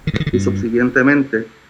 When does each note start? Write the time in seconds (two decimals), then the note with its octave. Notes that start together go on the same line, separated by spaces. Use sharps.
0.07 D#3
0.14 G2
0.20 D#3
0.26 D3
0.33 G2